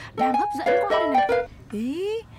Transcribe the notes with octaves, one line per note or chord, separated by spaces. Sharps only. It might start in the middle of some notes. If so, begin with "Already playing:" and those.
A4 D#5 G5
G#5
B4 C#5 D5 F5
A4 D#5 E5 B5
D5 G5
A#4 B4 F5